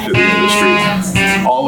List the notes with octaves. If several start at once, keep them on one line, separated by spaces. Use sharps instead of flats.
G#3
G3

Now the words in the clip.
to the industry. All